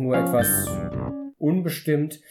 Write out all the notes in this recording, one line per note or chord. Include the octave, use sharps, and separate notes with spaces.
F3 C#4 F5
F#1 G2 G6 A6
B1 E2 G2 D5
F#1 B1
C#4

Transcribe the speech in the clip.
nur etwas unbestimmt.